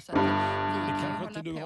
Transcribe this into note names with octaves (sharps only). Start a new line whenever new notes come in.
G1 G2